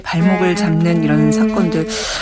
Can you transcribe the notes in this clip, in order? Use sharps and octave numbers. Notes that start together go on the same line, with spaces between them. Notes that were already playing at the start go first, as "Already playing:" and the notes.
G#3
A3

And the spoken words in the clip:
발목을 잡는 이런 사건들